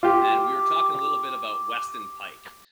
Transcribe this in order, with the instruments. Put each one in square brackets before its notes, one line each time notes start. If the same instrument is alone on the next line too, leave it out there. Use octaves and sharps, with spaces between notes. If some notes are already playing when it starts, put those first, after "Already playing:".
[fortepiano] F4 G4 [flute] D6